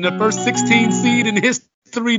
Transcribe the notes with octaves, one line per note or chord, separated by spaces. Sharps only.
F#3 C#4
B1 D4
B1 F#4
B2 G#4
F#3 G#4
F#4
B1 G#4
F3 G#4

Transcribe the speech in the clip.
the first 16 seed in history